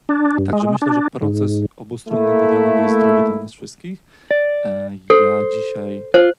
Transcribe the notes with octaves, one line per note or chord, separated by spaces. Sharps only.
D4
G2
G#3
D4
G#2
A3 A#3 E4
D5
A4 C5
F4 C5